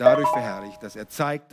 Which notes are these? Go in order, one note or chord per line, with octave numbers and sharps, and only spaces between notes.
D#5
C#6
B5
G#5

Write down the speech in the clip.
dadurch verherrlicht, dass er zeigt,